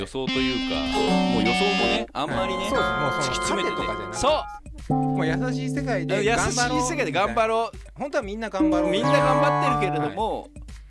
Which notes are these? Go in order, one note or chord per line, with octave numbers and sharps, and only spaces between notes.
C4
D2 G#4 G#5
F#3 D4
C#4 F#5
A#2
F2 A#2 C#4 C5 D#5 C6
F3 F#3 A3 D#6 F6 G#6
G#5
D3 C4
D#4 D5
D3 G#5 B5 C#6
D6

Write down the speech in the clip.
予想というかもう予想もねあんまりね、はい。そうです。もうその突き詰めてとかじゃなくてそう。もう優しい世界で優しい世界で頑張ろう。本当はみんな頑張ろうみんな頑張ってるけれども、